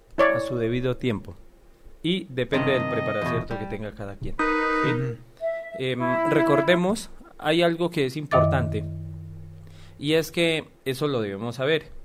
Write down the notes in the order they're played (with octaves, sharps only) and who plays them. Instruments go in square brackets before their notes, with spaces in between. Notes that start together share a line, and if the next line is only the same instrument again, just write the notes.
[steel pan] E4 C#5 D5
[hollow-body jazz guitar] G2 C3 D#3 [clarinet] D#5
[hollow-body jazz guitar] E2 B2
G3
[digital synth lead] D#4 [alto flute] A#4 [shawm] B4 [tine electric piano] D#6
[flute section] E5
E4
[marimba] F#2 D#3 D#5 E5 D6 A6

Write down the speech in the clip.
a su debido tiempo y depende del preparacierto que tenga cada quien. ¿sí? Em, recordemos, hay algo que es importante y es que eso lo debemos saber.